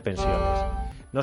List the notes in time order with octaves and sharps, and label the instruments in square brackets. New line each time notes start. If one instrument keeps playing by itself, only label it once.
[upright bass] E1 A#3 [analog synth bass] A#1 [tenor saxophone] G3 [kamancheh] A4 G5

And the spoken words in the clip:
pensiones. No